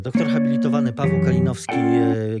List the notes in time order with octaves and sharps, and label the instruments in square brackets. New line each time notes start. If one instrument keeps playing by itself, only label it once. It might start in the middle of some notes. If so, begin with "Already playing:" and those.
[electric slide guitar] A#3 C#5 D5
F#2 E3 G4 C#5
C#4 F4 A4 D5 F#5 G5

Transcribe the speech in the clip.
doktor habilitowany Paweł Kalinowski, e,